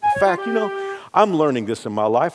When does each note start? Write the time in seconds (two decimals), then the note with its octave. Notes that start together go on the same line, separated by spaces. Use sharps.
0.03 G#5
0.14 C#5
0.26 F4
0.38 G4